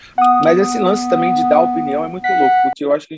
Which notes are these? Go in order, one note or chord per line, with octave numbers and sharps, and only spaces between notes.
B3 F#5 D#6
F#5 B6